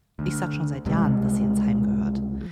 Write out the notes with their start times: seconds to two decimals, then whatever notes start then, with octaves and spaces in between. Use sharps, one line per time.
0.19 D2
0.86 C#2 C3 G3 G#3